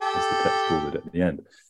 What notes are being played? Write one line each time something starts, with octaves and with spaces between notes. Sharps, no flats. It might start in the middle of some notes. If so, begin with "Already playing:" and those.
G4 A4